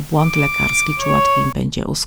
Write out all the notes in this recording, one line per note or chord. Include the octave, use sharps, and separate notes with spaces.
D6
C#5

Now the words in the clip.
błąd lekarski, czy łatwiej im będzie